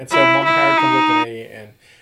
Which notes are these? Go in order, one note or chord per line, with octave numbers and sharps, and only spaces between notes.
E4
E4
D#4